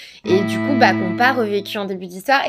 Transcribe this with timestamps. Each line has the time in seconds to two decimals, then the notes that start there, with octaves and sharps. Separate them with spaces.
0.24 A2 E4